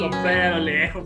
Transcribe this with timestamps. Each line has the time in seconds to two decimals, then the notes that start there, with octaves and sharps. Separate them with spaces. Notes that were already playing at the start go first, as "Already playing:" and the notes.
Already playing: F#3 B3 F#4
0.12 A#2 C#4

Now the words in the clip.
Compré a lo lejos,